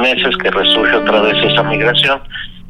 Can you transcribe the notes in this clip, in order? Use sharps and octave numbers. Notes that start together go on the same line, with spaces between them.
F#3
D4
G#3
F#3
D3
D3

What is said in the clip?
meses que resurge otra vez esa migración